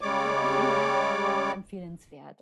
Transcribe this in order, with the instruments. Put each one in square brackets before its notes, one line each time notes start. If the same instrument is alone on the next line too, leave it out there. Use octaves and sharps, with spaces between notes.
[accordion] C#3 G3 G#3 C#5 D5 D6